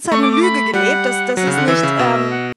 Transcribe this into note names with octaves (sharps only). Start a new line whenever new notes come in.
A3 C#6
D6
D6
B5
G3 F#5
F#3 F#5
C#3
F#5
D3
E3 E5
C#3
B2
F#5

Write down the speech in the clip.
Zeit eine Lüge gelebt. Das, das ist nicht ähm,